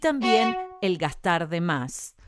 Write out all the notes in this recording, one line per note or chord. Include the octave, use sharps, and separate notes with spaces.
F#4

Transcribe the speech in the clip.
también el gastar de más.